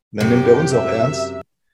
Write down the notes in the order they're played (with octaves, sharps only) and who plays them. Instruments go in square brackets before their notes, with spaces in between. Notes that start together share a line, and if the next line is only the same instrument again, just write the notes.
[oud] F#2 C3 [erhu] G4
[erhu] E5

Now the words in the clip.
Dann nimmt er uns auch ernst.